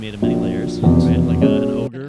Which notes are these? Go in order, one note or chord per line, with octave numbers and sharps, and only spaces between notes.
A#1 A#2 F#3
F1 E2 B2
B2 G#3 C#4